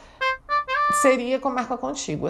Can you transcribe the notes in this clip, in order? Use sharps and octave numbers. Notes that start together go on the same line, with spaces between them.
C5
D5
C5
D5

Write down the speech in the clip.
Seria com marca contígua.